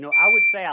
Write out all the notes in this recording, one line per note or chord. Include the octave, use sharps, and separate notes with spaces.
D7